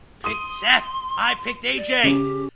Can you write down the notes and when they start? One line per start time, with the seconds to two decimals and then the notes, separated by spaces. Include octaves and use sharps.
0.24 C6 D#6 D#7
1.77 D5
2.03 C#3 C#4 G4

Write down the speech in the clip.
picked Seth. I picked AJ.